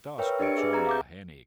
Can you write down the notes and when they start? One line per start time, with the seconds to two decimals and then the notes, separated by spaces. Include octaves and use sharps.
0.18 A#4 B4 C#5 E5 G5
0.39 D4 G4 D5 C#7 D7
0.58 G#4 B4 E5
0.73 C4 G4 G#4 A#5 G#6
0.87 F5 D6 G6